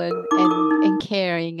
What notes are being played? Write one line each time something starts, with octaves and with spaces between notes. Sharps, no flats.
A#4
D#4 D6
D#6
A#4 D6
D#4